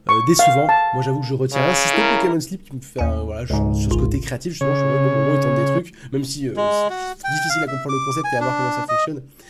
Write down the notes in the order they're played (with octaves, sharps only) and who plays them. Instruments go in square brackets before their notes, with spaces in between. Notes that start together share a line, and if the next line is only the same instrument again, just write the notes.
[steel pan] C#6
F5
A5
[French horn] C#3
[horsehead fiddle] E4 A#4
[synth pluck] D#2 C#4
[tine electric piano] C#2 G#2
[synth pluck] G#1 F4
[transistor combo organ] C#3 C#5
[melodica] G#3
F#4
G5
F5
E5
D6
G#5
D4
D#5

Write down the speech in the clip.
décevant. Moi j'avoue que je retiens rien, si ce n'est Pokémon Sleep qui me fait un, voilà, sur ce côté créatif, justement, je suis en mode, bon, bon, ils tentent des trucs, même si c'est difficile à comprendre le concept et à voir comment ça fonctionne.